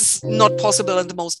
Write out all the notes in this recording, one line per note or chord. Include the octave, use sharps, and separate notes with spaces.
C3 D#4 F4 C5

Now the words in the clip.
is not possible in the most